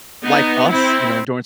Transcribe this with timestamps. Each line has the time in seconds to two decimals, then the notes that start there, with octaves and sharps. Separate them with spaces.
0.24 B3 D#4
0.70 C4 E4